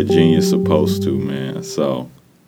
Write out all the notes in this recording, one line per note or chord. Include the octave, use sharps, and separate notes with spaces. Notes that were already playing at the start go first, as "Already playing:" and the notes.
Already playing: G2
F#3 G4
F#3
G2
G3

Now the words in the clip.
a genius supposed to, man. So